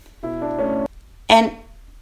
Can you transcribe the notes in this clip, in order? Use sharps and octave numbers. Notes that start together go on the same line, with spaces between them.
B2 E4
D4
A3 C#4